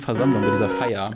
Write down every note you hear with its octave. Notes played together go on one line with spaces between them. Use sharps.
C#3 F#3
B4
A#4